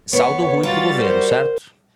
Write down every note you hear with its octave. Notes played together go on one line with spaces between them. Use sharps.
B3 C#5
G3 F4 F#4 A6
A#4 C5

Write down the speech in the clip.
Saldo ruim para o governo, certo?